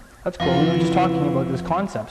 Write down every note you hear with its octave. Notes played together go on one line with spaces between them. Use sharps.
F2 C#3 E3 E4 F4 B4 F5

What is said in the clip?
That's cool. We were just talking about this concept.